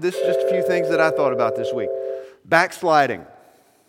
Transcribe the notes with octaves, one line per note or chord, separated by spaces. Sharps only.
G4 A4 C5 C#5 E5